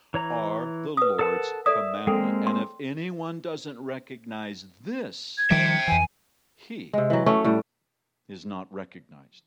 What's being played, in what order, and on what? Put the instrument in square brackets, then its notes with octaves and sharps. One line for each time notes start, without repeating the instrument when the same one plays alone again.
[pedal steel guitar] E3 C#5 A#5
[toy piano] B4 D#6
[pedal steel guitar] A4 F#5 A5 [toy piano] A#4
[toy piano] A4 D5 D#6 [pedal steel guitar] E5
[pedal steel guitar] G#3 A#3 C4 [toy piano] A4 G5
[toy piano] C6
[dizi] G#6
[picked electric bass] D#3 F3 G3 [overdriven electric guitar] E5 G5
[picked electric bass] F2 E3 [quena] G#5
[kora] C3 G#3
E3 F#3
F#3 A3 C#4
A2 G3